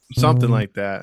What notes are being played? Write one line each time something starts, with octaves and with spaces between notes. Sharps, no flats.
B2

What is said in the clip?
something like that.